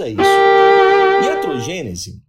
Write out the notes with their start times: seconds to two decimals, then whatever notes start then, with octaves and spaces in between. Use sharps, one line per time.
0.19 G4 A#4